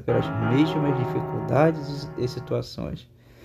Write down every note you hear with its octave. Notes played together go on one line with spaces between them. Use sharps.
D#3
C#3 E3
C3 D#3
D#3 F#3
D#3 F#3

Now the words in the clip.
pelas mesmas dificuldades e situações.